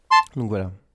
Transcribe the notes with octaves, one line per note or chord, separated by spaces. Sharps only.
A5 C6